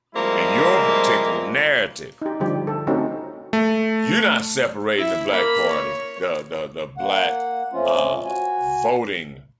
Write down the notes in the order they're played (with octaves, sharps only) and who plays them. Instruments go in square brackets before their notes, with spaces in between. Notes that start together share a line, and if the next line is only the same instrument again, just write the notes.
[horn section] F3 G3 G#3 A#3 C4 E4
[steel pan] D#4 G4
D3 F3 G3 G4
A4
A3 C4 C#4 D#4 F#4 G4
[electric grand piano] A3
[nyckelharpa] E4
A#3 B5
C#5
[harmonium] A#3 F#5
F2 F3 A3 C#4 F4
F#4 G#5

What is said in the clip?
and your particular narrative. You're not separating the black party, the, the, the black, uh, voting